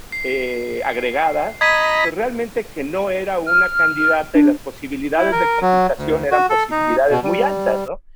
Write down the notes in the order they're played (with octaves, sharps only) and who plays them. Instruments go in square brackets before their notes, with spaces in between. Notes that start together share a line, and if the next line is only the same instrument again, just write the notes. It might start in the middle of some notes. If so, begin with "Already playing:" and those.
[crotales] C7
[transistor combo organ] D#5 A#5 B5 [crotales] G#6 B6 D#7
[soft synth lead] F6
D4
[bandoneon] E4
A#4
F#3
D2
F#4
A4
D#4
B2
G3